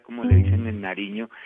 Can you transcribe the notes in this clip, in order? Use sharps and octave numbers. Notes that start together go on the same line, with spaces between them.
B3
F#2
G2